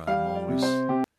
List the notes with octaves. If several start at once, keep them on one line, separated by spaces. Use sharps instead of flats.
G3 F5
D5
C3
C5
C3 G4